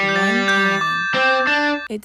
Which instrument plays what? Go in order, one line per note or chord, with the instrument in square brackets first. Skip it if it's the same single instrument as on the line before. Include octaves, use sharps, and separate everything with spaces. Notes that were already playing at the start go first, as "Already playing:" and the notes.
Already playing: [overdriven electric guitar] G3
[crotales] G6
A6
G6
D6
[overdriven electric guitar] C4
[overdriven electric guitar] D4 [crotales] D6